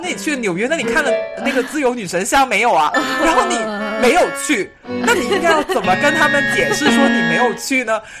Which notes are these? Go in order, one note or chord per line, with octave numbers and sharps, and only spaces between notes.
G3 G#3 C5
F#3
D#3 G#3 B3 F#4 A#4
A4 C#5 D5 E5
C4 A6
C#4
G2 B3 F#4
C#2 A#2 G#3 C#5 G#5 A#6
A#3 E4 G#4 A#4